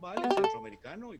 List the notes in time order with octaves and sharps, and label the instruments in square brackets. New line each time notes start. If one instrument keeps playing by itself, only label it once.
[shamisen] F4
B3
G4
G3
A4